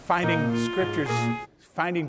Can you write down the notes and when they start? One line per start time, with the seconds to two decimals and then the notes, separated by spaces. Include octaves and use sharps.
0.23 A#2 A#3 D#4
0.51 F4
0.80 G#2 G#3
1.08 A#2 A#3 G#4